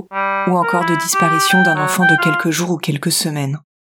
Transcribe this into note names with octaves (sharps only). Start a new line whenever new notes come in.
G3
A#4
E4
G4
G5
F#3
G5
F4